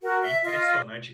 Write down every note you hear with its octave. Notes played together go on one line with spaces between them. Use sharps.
F#4 A#4
E5
F4 D#5